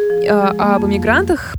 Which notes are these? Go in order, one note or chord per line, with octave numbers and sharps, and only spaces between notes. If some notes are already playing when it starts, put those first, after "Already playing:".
Already playing: G#4
F3
G#3
F3
A#3
F2
F3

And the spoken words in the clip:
э, об иммигрантах.